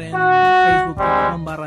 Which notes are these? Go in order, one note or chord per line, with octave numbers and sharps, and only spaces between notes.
F#4
G3 G#3 C4